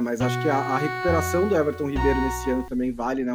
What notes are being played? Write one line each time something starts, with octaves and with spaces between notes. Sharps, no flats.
B2 F#4
F2
B1 F#4 A#5